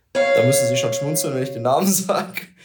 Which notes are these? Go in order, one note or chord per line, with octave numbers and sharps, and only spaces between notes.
C#5 F5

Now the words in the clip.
da müssen Sie schon schmunzeln, wenn ich den Namen sage.